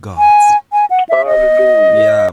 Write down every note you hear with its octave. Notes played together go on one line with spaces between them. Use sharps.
G#5
G#5
F#5
E5
D#5